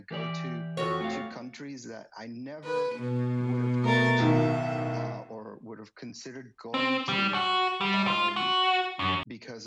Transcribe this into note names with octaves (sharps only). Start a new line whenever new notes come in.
E3 G4 D5
F2 F#4 C#5
A3 F4 F5
B4
B2
A3 A#4 A6
B1 A2 D#3 E5
C4
G3
F#4
G3
F4
F#4
F#2